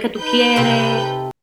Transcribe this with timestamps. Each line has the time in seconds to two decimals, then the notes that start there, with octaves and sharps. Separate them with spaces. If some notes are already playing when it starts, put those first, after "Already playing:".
0.17 D#4 B4 G6
0.56 C3 A4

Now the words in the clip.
que tú quieres.